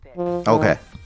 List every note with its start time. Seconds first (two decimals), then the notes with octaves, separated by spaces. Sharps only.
0.17 F3
0.47 D#3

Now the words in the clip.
OK，